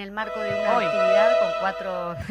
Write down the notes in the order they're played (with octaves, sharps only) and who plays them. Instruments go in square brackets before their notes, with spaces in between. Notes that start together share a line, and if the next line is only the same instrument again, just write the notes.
[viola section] B4 D#5 E5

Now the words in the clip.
el marco de una actividad con cuatro,